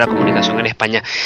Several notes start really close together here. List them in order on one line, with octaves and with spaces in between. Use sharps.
A3 D#4 F#3 C#3